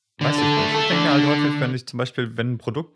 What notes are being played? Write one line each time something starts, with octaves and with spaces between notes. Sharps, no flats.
D3
A4
A3
A4
D4
D3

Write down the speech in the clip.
weiß ich nicht, ich denke mir halt häufig, wenn ich zum Beispiel, wenn ein Produkt